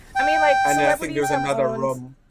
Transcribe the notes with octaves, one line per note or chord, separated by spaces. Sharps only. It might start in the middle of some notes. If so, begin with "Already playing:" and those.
G5
G5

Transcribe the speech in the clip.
I mean, like And then I think there's another rum.